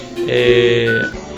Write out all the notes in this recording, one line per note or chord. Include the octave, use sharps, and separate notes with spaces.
F4
F#4
F#6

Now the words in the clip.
é,